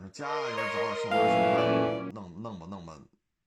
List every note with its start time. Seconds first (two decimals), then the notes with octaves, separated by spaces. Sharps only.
0.15 A#4 D#5 C6
0.57 C#5
1.11 F#2 A#2 E3 A3 C#4 F5
1.58 D5